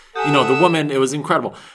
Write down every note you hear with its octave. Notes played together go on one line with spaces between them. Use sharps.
G4 A4 E5 F#5 G#5 D#6 E6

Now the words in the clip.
you know, the woman. It was incredible.